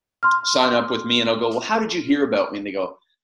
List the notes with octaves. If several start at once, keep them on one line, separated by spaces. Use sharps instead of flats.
C6 F6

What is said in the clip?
sign up with me, and I'll go, "Well, how did you hear about me?" And they go,